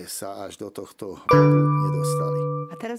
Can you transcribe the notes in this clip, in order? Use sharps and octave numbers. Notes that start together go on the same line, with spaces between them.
D3 B4 D6